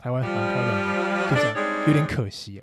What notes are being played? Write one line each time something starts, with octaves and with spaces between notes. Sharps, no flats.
F3 G3
D4 A4 D5
G3 G#3 C4 D4 D#4 C#5